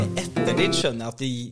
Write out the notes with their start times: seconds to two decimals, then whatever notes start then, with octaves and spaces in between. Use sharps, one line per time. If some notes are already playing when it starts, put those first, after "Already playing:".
Already playing: C3 F3
0.36 C3 E3 G#3 B3 F4 A4
0.47 F3
0.57 E3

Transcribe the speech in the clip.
i ettertid skjønner jeg at de,